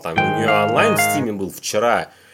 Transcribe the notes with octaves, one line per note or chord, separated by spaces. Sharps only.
G#2 D#3 G#3 G5
F5
G#2 D#3 G#3 D#5
F5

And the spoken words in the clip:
Там у нее онлайн в Steam был вчера